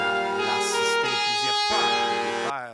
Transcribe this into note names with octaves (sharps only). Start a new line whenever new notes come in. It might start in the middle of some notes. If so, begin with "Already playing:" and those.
Already playing: A#2 G3 F5
G#4
A#4
G#4
A#2 G3